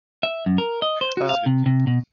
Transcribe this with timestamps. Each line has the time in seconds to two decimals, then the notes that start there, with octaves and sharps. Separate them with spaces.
0.23 E5
0.46 F#2
0.58 A#4
0.82 D#5
1.01 C5
1.17 F#4
1.29 F5
1.46 C3
1.66 C3
1.87 B2